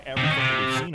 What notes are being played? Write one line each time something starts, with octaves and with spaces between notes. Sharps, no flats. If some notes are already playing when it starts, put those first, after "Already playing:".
C3
D#3
C#4
C3